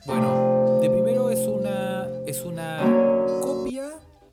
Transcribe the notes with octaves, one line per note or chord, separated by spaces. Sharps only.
C3 F3 A3 D4
D3 F#3 A#3 C#4